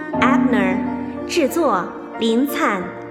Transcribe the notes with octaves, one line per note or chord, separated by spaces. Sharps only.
E2 B2 C#4 D#5 A5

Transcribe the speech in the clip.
Abner，制作林灿，